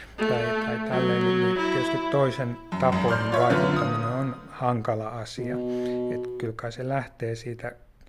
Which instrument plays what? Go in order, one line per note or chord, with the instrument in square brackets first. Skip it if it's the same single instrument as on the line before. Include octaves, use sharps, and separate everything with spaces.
[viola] A3
F#3
E4
[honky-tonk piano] F#2
G#1 F#2
D5 C6 F6 G6
F4 C#5 E5
F#2 D3 B3 F4
D#6
[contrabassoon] B2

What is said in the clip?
tai, tai tälleen, niin, niin tietysti toisen tapoihin vaikuttaminen on hankala asia. Että kyllä kai se lähtee siitä